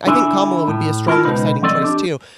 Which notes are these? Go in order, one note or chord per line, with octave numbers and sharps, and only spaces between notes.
D3 D4 E4 G#5
A2
E4 F4 A#4 A5
C#2 B2 D#4 B4 C5
F3 C4 A4 D5 D#5
D4 G4